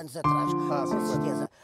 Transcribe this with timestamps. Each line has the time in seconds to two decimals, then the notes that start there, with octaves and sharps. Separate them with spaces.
0.24 D3 C6 D6
0.47 F3
0.69 C4
0.91 A3
1.14 D3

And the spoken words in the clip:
anos atrás, Ah, com cinco anos. certeza.